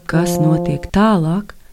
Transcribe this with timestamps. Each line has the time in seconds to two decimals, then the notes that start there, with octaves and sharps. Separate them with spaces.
0.13 F3